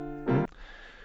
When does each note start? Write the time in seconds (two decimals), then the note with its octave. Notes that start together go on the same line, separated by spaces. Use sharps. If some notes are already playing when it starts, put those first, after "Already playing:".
Already playing: D3 F4
0.26 C3 G3 A#3 F4